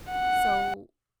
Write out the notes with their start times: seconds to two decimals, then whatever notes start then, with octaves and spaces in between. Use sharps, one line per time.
0.12 F#5